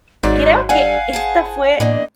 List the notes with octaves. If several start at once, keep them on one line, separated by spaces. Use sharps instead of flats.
G#1 G#2 F#3 D5
G3 D4 A4 F5 F#5 G#5
G#4 C5 A5
E2 A2 A#3 D4 D#5